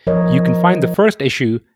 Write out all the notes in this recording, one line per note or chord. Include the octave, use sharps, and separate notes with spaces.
F3 A#4 C#5 D#5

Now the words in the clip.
You can find the first issue